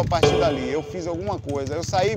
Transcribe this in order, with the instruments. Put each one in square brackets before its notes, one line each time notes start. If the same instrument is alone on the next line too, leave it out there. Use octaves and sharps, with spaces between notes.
[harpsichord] D3